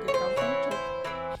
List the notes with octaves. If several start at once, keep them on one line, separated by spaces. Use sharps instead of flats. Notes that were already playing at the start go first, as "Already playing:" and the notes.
Already playing: E3 A3 C4 E4
C#5
C5
E3 A3 C4 E4 C#5
C5
E3 A3 C4 E4